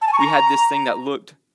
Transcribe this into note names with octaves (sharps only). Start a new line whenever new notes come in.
A5
G#5
C#6
A#5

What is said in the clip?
we had this thing that looked